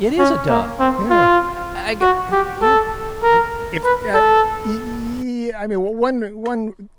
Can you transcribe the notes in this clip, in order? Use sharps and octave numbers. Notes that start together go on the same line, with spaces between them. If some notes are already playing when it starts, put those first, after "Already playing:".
C#4
A#3
C4
F4
F#4
G4
A4
A#4
B4
A4